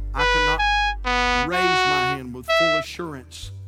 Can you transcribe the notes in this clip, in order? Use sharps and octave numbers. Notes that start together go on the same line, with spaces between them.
B4
G#5
B3
F#4
E5